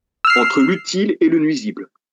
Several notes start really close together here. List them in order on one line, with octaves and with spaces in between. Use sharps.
E6 F6 C7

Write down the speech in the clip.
entre l'utile et le nuisible,